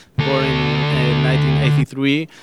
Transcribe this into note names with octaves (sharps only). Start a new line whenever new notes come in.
D2 A4